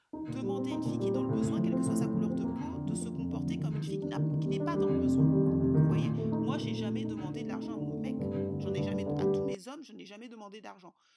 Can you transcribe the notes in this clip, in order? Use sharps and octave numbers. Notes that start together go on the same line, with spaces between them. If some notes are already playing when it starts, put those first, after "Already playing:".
D#4
A#2
G3
C4
D#4
A#2
G3
C4
A2
A2
F3
C4
A2
A2
F3
C4
A#3
F2
D3
F3
A#3
F2
D3
F3
D#3
D#3
G3
D4
D#3
D#3
G3
D4
G3
F2
C3
D#3
G3
F2
C3
D#3
A#2
A#2
A3
D#4
A#2
A#2
A3
D#4
D#4
D3
A3
C4
D#4
D3
A3
C4
G2
G2
D3
G3
G2
G2
D3
G3